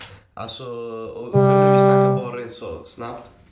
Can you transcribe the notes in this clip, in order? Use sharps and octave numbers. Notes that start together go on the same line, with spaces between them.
C3 G3